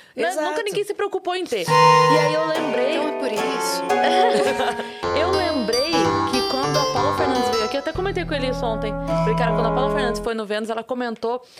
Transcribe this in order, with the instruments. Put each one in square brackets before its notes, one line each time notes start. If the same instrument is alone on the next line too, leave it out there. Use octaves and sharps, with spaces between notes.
[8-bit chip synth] D#3 A#6 [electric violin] B4 C6 [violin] A#5
[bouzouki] A3 B3 D#4 G4
F3 F#3 C#4 A4
B3 G#4 C#5 F#5
A#3
[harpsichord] F2
D#4
D6
E3
G2
G4
D3
C5
G2
F#2
B3
E5
[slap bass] E1
[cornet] C#4
[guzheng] E3 E4
[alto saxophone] G#3 [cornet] C#4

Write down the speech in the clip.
né? Nunca ninguém se preocupou em ter. E aí eu lembrei. Então é por isso. Eu lembrei que quando a Paula Fernandes veio aqui, eu até comentei com ele isso ontem. Falei, cara, quando a Paula Fernandes foi no Vênus, ela comentou